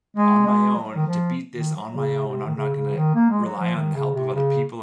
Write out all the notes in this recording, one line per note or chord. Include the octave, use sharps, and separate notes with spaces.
G#3
G#3
F#3
D#3
F3
D#3
F#3
C#3
C3
D#3
C#3
C#3
D#3
A#3
G#3
F#3
F3
D#3
C#3
C3
C#3